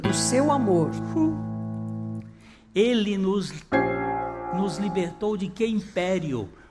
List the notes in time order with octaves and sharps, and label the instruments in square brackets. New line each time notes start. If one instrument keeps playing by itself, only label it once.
[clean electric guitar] A2 E3
[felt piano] A#1 C#4 G4 C5 G#6 C7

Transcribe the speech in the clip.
do seu amor. Uh. Ele nos, nos libertou de que império?